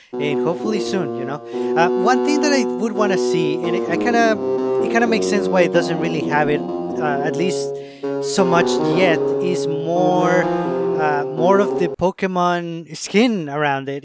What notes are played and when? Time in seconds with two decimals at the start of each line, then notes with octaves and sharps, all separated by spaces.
0.13 B2
0.31 B2
0.48 B2
0.60 B2
0.65 A#2
1.54 B2
2.94 B2
3.63 A#2
3.87 G#2
4.11 G2
4.33 C3
4.58 C3
4.80 A#2
5.04 F#2
5.74 F2
5.98 E2
6.21 E2
6.44 F2
6.68 F2
6.91 B2
7.14 C#3
8.03 C#3
8.38 C3
8.55 B2
8.78 D#3
8.92 C3
9.02 C#3
9.95 D#3
10.11 D#3
10.19 E3
10.43 F3
10.66 C3
11.37 B2
11.54 C3
11.71 C#3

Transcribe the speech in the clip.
and hopefully soon. You know, uh, one thing that I would want to see, and it, I kind of, it kind of makes sense why it doesn't really have it, uh, at least so much yet, is more uh, more of the Pokemon skin around it.